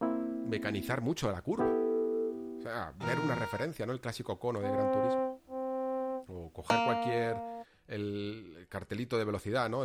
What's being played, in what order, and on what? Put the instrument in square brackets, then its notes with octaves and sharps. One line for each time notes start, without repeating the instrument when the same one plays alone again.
[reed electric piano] A#3 C4 E4
[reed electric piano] B3 E4 G4 [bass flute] A4
[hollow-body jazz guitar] B2 E3 F3 [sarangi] A#4
[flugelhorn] C4
C4
[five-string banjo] A#3